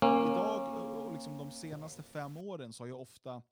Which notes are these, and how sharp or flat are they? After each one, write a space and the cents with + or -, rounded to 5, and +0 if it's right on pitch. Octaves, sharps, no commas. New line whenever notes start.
A#3 +0 C#4 -30